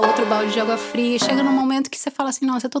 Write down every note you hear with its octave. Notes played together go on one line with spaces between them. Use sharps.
F#3 G#3 D4 C5 C#5 A5
F#3 G3 C4 D#5 B5